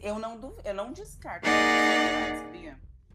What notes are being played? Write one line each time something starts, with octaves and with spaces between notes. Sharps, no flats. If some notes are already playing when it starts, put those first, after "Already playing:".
A#3 D#4 G#4 D5 D#5 F#5